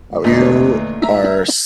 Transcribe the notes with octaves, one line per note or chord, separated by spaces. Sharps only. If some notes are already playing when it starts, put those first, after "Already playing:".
E2 A#2 D3 A3 D#4
E5 A#5